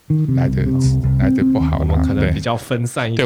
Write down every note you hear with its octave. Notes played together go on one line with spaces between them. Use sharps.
D#3
C3
C2
C3
C2
C2
C4
C4
D#2
D#2
C4
D#2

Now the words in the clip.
来的、哦、来的不好，我们可能比较分散一点，点。